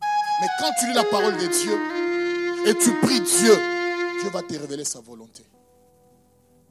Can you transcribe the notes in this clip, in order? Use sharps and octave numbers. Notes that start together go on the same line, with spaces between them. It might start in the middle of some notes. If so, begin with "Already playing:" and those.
G#5
G#5
F#5
F5
G#4
F#4
D#4
F4
D#4
F4
D#4
F4
F4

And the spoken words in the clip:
Mais quand tu lis la parole de Dieu et tu pries Dieu, Dieu va te révéler sa volonté.